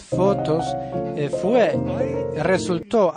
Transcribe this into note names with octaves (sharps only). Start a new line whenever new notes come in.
C2 C3 D#3 C5 D#5
C#5 F5
D#5 F#5
F5
F#5
C#5 F5
C#3 F3 A3 C#5 F5
C5 D#5
D#5
A#4 C#5
F2 C3 D#3 A#3 C5
C#5
A4 C5
A#4 C#5
A2 F3 A3 D#4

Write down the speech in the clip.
fotos fue resultó